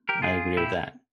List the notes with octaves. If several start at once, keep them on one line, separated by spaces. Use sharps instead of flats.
G4 A#4
F4 G#4
A#2 E4 G4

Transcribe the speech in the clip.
I agree with that.